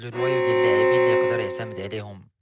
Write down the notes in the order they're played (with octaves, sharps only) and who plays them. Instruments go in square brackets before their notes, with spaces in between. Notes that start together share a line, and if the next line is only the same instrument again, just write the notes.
[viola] F#3 C4